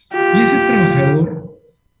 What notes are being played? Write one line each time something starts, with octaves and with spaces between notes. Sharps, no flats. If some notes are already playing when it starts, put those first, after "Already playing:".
F4 G4